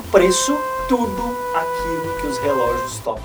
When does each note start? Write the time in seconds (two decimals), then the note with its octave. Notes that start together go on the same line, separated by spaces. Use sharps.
0.19 C5
0.95 B4
2.48 C5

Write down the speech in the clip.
preço tudo aquilo que os relógios top